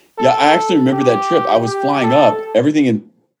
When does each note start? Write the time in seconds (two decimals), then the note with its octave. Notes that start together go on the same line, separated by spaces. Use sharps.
0.18 A4
0.93 G4
1.66 G4
2.04 A4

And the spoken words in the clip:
Yeah, I actually remember that trip. I was flying up, everything had